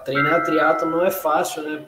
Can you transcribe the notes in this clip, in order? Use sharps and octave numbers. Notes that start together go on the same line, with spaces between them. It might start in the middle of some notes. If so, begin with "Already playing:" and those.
E6 F6 G6 B6 C7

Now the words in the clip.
Treinar triatlo não é fácil, né?